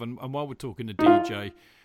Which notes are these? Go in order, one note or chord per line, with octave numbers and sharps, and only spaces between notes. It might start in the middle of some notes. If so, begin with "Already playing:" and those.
D#4
F4